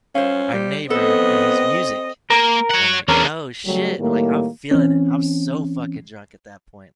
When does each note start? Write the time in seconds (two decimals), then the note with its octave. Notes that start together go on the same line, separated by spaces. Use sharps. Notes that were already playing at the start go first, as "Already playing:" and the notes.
0.15 C#4 C5 F5
0.54 G3
0.90 B3 C4 A4 D#5
2.30 A#3 A#4
2.70 C#5 F#5
3.08 E2 C#4 D4 G#4 A#4
3.66 C#3 F#3 G3 A3 G4
3.99 A2 D#3 G3 A#3
4.71 E3 C4 C#4